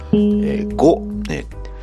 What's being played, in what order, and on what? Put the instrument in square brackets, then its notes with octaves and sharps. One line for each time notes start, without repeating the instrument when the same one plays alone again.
[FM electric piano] G#3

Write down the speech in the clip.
えー5、えー